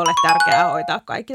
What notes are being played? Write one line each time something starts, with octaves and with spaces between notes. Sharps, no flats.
B5
C#6
G#5
F#6
F5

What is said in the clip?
ole tärkeää hoitaa kaikki.